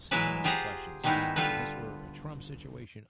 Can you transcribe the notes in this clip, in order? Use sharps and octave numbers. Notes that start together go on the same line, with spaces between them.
E3 F#3 G#3 B3 E4 B4
F4 G4 G#4 C5 F#5 A#5
D#3 G3 G#3 B3 D#4 E4
D3 G3 F4 A4 B4